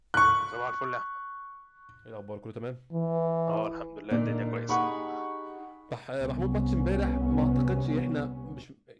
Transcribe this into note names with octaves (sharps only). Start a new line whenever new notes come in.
C#6 F#6
E3
A#2 D3 D#4 D5
D#4 G4 G#4 F#5 B5 C#6
C2 B3 C#4